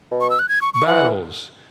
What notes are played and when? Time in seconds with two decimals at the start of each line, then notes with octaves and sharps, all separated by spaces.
0.11 B2
0.21 C#6
0.30 E6
0.39 F#6
0.49 G#6
0.62 C#6
0.74 C#6
0.87 E3 F#5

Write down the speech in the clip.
battles.